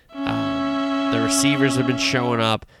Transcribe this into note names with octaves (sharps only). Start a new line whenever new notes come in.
C#4 E5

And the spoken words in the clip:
Um, the receivers have been showing up.